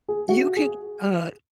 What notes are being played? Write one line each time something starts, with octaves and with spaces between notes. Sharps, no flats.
G#4
F#4
G#4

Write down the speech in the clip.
you can uh,